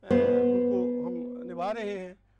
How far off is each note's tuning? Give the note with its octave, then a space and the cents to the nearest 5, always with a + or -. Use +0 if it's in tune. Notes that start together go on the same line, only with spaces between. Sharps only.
B3 -15 C5 +0